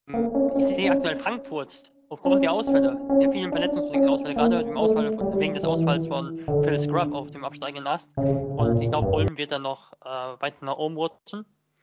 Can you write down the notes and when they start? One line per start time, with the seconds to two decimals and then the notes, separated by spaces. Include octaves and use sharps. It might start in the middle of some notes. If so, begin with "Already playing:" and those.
0.14 A#3
0.35 C#4
0.56 C#4
0.84 C#4
2.25 C#4
2.67 C#4
3.10 C#4
3.52 D4
3.94 C#4
4.36 A#3
4.79 A3
5.21 G3
5.63 E3
6.48 D3
8.17 C#3
8.59 A#2
9.02 G2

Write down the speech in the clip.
ich sehe aktuell Frankfurt aufgrund der Ausfälle, der vielen verletzungsbedingten Ausfälle, gerade Ausfall, wegen des Ausfalls von Phil Scrub auf dem absteigenden Ast. Und ich glaube, Ulm wird dann noch äh, weiter nach oben rutschen.